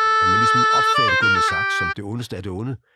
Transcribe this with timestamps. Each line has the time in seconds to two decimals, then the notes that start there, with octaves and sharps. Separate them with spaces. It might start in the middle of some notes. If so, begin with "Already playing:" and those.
Already playing: A4
0.95 D5
1.09 C5
1.22 A#4
1.36 A4
1.49 G4